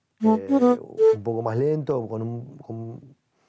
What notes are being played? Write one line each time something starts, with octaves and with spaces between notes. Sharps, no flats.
A3
C#4
B3
A4